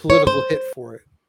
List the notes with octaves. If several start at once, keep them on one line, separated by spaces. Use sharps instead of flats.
C#5
C5